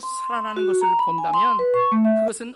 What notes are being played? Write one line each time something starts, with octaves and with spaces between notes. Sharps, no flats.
C6
F#4
A#5
B5
G#5
C6
B4
C#6
A3
E5